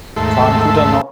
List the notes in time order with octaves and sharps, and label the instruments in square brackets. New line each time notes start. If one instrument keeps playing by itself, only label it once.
[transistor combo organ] D#2 G#2 A3 A4 E5 C6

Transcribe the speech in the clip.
Fahren tut er noch.